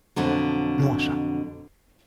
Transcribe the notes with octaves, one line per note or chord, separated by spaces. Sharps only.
F2 B2 D3 F#3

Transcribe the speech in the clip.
Nu așa.